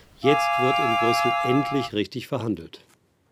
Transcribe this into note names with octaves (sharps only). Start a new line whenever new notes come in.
F5 G#5 D6 E6